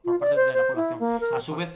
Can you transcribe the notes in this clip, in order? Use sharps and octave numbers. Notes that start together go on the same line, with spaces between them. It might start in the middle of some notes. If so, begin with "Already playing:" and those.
F4
D5
C5
C5
E4
A#3
A#4